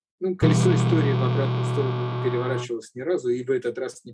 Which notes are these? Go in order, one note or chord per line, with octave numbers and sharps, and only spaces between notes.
B2 E3 G3